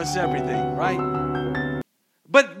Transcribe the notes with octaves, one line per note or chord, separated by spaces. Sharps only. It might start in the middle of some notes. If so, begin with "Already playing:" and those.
Already playing: D2 F#5
G5
C3 F#3 B3 F#5
E5
D2 F#5
C3 F#3 B3 C6
E6
D2 E6
G6
C3 F#3 B3
A6